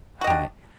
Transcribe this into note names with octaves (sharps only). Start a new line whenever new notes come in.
D4 F#4 G4 D#5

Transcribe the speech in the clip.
はい、